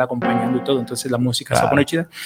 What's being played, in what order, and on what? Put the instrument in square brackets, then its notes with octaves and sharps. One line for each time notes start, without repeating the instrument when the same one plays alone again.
[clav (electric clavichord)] F#3 A#3 C4 F#4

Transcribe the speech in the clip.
acompañando y todo. Entonces la música se va a poner chida.